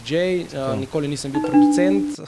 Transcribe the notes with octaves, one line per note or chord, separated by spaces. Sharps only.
D#4
B4
D4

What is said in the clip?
DJ, uh, nikoli nisem bil producent,